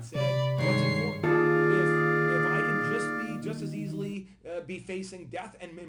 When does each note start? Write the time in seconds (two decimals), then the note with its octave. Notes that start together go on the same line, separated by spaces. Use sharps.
0.15 C3 D5 B5
0.58 G2 D#3 G#3 C#5 C7
1.23 D#2 D#3 F4 G#4 A4 D5 F5